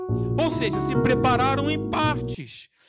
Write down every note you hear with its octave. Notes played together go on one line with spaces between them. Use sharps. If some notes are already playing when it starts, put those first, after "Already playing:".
Already playing: F#4
A#1
A#2
D#4
C#2 E4
C#2 F#4
B2 A#4
G#1
G#1
G#2
A#3
B1